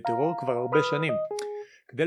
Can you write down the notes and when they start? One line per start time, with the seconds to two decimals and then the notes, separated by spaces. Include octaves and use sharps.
0.05 F5 A#5
0.72 B4 B5 D#6 F6
1.09 D#5
1.31 G#4